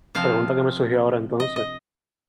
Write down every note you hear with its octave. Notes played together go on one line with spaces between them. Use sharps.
C3 F3 C4 F5
D#5
D#5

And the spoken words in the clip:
Pregunta que me surgió ahora entonces.